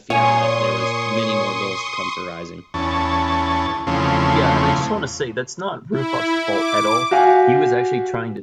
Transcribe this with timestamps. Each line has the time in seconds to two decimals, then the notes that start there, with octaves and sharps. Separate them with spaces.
0.10 A#2 C#5 G#5 C6 C#6 D#6
2.74 E2 C#4 A5
3.87 E2 C#3 F3 A3 C4
5.91 E4
6.48 D6
7.11 F#4 G4 F5 G#5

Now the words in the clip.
feeling that there was many more goals to come for Rising. Yeah, and I just want to say that's not Rufat's fault at all. He was actually trying to